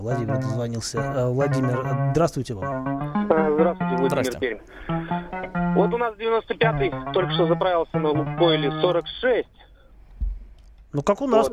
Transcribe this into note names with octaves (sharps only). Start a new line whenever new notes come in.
C#3
C#3
C3
C#3
D3
C3
C#3
C3
C#3
C#3
C3
C#3
D3
G#3
G3
F#3
F3
E3
F3
F#3
F3
D#3
D3
C#3
C3
C#3
D3
D#3
E3
E3
C#3
D3
D#3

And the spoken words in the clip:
Владимир дозвонился. А, Владимир, здравствуйте вам. А, Здравствуйте, Владимир. Пермь. Вот у нас 95-й только что заправился на Лукойле 46. Ну, как у нас Вот.